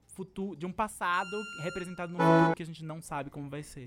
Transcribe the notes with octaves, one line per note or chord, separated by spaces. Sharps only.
F6
E3 C#4 A4 B4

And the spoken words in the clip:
futuro, de um passado representado num futuro que a gente não sabe como vai ser.